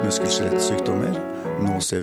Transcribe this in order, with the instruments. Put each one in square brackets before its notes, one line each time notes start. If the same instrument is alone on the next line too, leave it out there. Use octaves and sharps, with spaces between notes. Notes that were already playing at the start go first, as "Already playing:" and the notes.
Already playing: [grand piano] F#3 C#4 [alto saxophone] A3
[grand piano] F#3
F#3
[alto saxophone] C#4
[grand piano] F#3 [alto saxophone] B3
[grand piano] C#4 [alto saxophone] E4
[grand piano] E2 [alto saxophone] B4
[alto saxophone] F#5